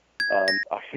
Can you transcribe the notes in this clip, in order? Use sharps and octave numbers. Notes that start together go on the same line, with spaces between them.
G#6
A#6